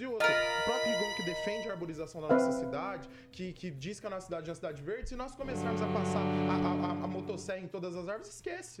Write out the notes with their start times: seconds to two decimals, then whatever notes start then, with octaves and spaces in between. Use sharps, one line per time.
0.20 F4 A#4 D#5 A#5 B5
2.29 C4 B4 E5 F5
5.43 G2 D3 F#3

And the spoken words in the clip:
E outro, o próprio Rigon que defende a arborização da nossa cidade, que, que diz que a nossa cidade é uma cidade verde, se nós começarmos a passar a, a, a motosserra em todas as árvores, esquece.